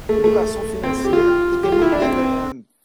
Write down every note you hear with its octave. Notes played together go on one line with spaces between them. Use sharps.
A3
A3
C4
G4
F4
G4
F4
E4
D4
C4